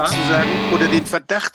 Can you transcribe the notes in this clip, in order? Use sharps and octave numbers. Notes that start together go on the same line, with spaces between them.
C#3 F#5
G2 A3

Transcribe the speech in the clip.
Und zu sagen oder den Verdacht